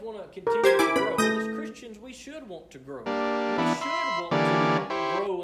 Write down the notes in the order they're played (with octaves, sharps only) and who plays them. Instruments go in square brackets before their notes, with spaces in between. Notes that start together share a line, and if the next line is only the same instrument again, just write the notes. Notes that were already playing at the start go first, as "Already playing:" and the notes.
[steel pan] A#4
[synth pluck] G4 C5 G#6
E4 G#5 D6
[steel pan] C#4 B4 [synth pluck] B5
[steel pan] A3 [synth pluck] D#6 G6 A#6
[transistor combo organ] G3 A#3 D4
E3 B3 D4 E4
E5 B5 C6
D3 E3 G3 A#3 C#4 D5
E4 G4 C5 C#5